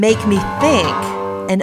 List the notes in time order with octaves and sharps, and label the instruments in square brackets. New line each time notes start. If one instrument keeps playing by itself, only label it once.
[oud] G2
F2
[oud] G2 [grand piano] G#5 C6
[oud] F2 [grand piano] A#5 C#6
[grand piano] C#6
[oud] G2 [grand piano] C6 D#6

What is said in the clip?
make me think and